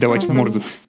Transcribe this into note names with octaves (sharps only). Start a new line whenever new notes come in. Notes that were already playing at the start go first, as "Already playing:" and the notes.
C4
G3
F4
D#3
G#3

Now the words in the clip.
давать в морду